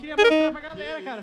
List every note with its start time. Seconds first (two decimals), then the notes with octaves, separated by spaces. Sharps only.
0.18 G#4
0.24 A#4
0.30 D#4